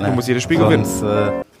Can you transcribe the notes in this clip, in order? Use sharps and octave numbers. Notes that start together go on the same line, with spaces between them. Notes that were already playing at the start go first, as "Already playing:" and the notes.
Already playing: A2 D5
D2 C#3 F#3 A#3
C5 D5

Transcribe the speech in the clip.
ne? du musst jedes Spiel Sonst, gewinnen. Äh,